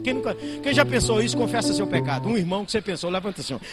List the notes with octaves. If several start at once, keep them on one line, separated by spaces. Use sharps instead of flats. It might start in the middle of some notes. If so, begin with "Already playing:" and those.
Already playing: A2
A4
D4
B2
B2
D4
D4
C3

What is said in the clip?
Quem, nunca, quem já pensou isso, confessa seu pecado. Um irmão que você pensou, levanta assim.